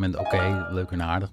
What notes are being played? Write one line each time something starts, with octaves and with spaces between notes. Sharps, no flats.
D#5
G#5
D5
F6